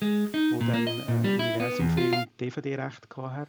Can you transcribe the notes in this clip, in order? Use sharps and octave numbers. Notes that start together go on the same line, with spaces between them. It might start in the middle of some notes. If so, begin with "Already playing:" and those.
G#3
D#4
A#2
A#3
D#5
A#2
G3
E4
B3
E2
F4
F5